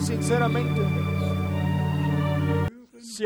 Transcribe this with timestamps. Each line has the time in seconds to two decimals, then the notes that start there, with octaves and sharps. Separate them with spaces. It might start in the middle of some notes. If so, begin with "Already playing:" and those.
Already playing: F#2 D3
0.14 D6
0.58 D6
1.48 A#5
1.77 A#5
2.07 D5
2.36 A#4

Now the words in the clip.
sinceramente, si